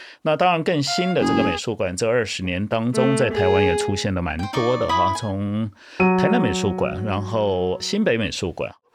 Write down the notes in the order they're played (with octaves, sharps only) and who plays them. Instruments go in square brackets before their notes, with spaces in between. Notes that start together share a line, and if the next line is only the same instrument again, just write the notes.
[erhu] F5
[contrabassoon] F#1 [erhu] G#4
[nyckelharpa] A3
G#4
[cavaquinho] C5 G5
D#4 D5 D#5 C#6
E4 B5 D#6
G#5
[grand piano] F#3 D#7